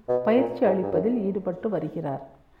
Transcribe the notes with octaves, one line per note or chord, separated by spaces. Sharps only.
B2
A#2
G#2
G2
F#2